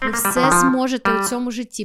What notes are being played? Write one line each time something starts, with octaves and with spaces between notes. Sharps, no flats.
C4
A#3
G3
F3
D#3
F3
G3